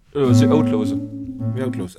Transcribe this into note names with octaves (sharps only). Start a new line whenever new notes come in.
A2 B3
C#4
D4
C#4
C4
A2 A#3
B3
C4